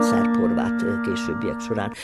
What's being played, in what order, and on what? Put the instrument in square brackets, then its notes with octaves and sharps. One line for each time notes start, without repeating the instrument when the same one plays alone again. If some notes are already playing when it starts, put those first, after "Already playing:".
Already playing: [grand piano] A#3 D4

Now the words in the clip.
szerb-horvát későbbiek során